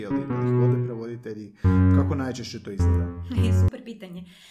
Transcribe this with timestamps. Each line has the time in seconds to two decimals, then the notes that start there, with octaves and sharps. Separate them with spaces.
0.10 C#3
0.30 B2
1.64 F#2
2.79 F2
3.37 F#2